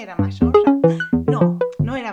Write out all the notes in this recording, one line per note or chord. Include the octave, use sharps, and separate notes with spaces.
G2
E2
G#4
C#4
E3
F#6
E2
D3
F3
B4
G1